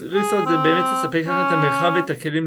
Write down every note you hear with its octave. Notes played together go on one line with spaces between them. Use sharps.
G#4
C4
C#4